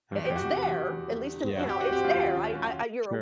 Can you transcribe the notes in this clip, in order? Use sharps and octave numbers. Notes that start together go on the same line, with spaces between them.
E2
G4
C3 F#4
E2
E2
G3
D3
C4 F#4
G4
C4 F#4
G4
D#2 F4
C#4
D#2 F#4